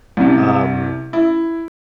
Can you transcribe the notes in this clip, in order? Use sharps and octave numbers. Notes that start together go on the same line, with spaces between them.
C2 C3
E4